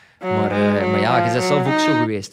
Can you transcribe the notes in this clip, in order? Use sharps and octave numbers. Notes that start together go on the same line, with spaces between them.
F#3
G#3
F#3
F3
F#3
D#4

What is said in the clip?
Maar, eh, maar ja, je bent zelf ook zo geweest.